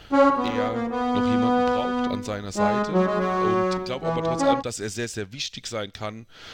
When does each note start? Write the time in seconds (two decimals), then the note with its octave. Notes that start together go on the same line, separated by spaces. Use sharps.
0.12 C#4
0.37 B3
0.55 B3
0.73 A#3
0.91 B3
2.56 G#3
2.93 F#3
3.06 G#3
3.18 F#3
4.03 E3
4.21 E3
4.39 C#4